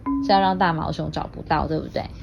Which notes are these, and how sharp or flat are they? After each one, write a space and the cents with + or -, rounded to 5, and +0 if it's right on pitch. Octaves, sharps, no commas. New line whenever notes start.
C#4 -5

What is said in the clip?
是要让大毛熊找不到，对不对？